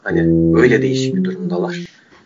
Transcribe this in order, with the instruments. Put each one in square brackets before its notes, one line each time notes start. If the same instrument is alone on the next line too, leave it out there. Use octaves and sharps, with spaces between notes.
[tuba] E2
C3
F#3
F3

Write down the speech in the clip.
Hani öyle değişik bir durumdalar.